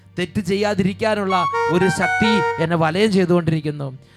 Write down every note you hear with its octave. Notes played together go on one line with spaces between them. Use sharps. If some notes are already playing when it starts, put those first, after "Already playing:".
C#6
A#4
G5
F#5
A#4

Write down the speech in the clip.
തെറ്റ് ചെയ്യാതിരിക്കാനുള്ള ഒരു ശക്തി എന്നെ വലയം ചെയ്തുകൊണ്ടിരിക്കുന്നു.